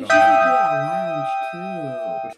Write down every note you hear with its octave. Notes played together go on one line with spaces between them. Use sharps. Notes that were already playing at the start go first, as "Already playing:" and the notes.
E5 G5 D#6